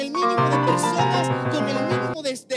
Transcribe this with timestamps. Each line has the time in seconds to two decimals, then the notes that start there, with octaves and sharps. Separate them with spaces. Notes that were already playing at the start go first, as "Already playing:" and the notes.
0.15 C#6
0.21 A#3 C6 D6
0.37 C3 C6 D6
0.52 D4 B5 C#6
0.63 B5
0.68 F3 A#5 C6
0.83 A#3 A5 B5
0.98 C3 G#5 A#5
1.14 C4
1.30 B2
1.45 B2
1.60 G#3
1.76 C4
1.91 B2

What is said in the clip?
el mínimo de personas, con el mínimo de,